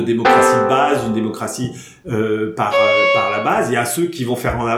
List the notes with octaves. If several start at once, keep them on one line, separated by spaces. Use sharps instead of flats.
B3 C4 G4 A4 C5
C#5